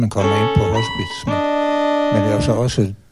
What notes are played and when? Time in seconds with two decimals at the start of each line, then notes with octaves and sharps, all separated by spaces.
0.18 C#4 A4
0.75 B5
1.27 D4 D#5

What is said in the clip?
man kommer ind på hospice, men, men det er jo så også